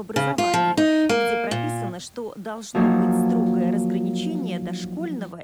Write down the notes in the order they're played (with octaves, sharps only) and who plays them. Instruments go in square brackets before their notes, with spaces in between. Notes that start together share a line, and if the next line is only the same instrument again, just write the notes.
[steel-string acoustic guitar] C#3
F4
F3
D#4
A#3
A#2
[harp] F3 F#3 A#3 D#4